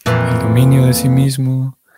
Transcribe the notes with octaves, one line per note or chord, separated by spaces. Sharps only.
F2 A#2 E3